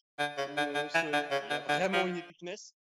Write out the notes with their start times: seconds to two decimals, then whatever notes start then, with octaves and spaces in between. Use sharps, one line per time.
0.19 D3
0.37 C#3
0.57 D3
0.75 D3
0.94 E3
1.13 D3
1.31 C#3
1.50 D3
1.69 D3
1.93 F3